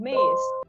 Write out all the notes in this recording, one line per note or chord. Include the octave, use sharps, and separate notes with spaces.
C5 D#5 C6